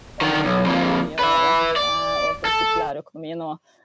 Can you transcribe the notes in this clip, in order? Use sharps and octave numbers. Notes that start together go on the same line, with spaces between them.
D3 D#3
B1
F2 A#2
B4 E5
D5
A4